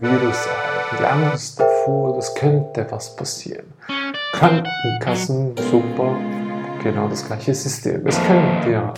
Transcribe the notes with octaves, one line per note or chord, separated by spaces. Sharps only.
A4 B4 D5 F#5
G#4 A#4 C5 E5 G5
C#4
D5
C4
F#5
F#3
B1 C#3 G#3 F4 A#4
F2 D#3 F3 A3 A#3 B4